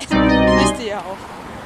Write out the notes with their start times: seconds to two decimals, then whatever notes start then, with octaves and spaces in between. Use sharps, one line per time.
0.10 C2 B2 G3 C4 D#4 D5
0.29 D#5
0.47 C6
0.57 G#5